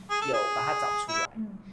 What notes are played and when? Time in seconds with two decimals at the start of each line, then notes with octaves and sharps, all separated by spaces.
0.10 G#4
0.22 A4
0.34 G#4
1.08 E4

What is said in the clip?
有把它找出来，嗯，